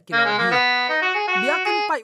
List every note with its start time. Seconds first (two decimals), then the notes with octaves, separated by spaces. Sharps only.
0.12 A#3
0.25 G#3
0.38 A#3
0.51 B3
0.89 D#4
1.02 F#4
1.15 G#4
1.28 F#4
1.66 G#4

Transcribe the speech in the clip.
kilom hi. Biakin pai